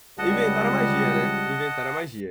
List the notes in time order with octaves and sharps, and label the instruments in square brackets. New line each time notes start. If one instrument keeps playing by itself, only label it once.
[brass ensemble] C#2 G3 [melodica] D#5 F#5 A5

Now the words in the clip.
Inventaram a magia, né? Inventaram a magia.